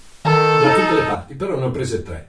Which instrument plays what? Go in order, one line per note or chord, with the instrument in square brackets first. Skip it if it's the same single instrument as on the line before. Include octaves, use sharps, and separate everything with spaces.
[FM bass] D#3 [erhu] A4
[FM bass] D#4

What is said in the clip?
da tutte le parti, però ne ho prese tre.